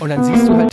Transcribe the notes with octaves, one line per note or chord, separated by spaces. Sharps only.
B3
A#3
A3